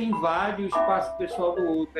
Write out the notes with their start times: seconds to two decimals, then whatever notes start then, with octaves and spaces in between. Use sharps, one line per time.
0.13 B5
0.72 C#4 D#4 E5 A5 B5 D6
1.30 A#4 F5 F#5
1.55 G#4 D5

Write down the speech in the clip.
invade o espaço pessoal do outro.